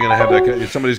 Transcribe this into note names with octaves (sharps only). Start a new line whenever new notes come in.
B5
G5
C#5
F#4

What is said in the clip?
going to have that? kind- Somebody's